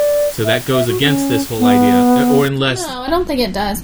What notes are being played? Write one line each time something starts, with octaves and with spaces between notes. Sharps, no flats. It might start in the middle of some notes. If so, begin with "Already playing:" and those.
Already playing: D5
E5
E5
F#4
C#4
B3